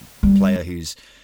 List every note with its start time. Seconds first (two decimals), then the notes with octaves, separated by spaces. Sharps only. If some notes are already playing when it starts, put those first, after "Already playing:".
0.23 G3